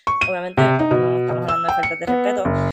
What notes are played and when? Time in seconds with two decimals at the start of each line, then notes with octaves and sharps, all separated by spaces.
0.07 C#6
0.21 D#7
0.57 C3
0.79 D#4
0.91 B2
1.30 B2
1.48 E6
1.68 G5
1.83 C#7
2.07 B3
2.45 F#1